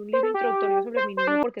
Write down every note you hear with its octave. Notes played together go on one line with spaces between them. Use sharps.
C5
A4
G4
C5
C5
D4